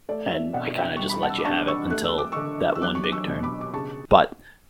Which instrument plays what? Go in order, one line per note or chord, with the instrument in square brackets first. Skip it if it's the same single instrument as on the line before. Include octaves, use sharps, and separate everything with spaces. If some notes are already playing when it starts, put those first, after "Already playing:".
[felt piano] A3 D5
E5
B2 D5 F#5
E5 G5
G3 C#6
B5
F#5 A5
E6
D6
D4 A5 C#6
C#6 E6
A3 F#6
E6
D6
D3 C#6 E6
E6
F#3 D6 F#6
C#6
D6
C#6 E6
B2
B5 D6
D6
C#3 A5 C#6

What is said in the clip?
and I kind of just let you have it until that one big turn. But